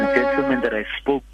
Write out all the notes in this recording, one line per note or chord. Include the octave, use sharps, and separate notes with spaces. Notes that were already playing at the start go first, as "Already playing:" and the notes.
Already playing: C#4